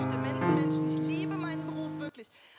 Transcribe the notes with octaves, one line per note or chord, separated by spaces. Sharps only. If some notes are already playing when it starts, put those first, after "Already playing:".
Already playing: G#2 C3
F3
D#3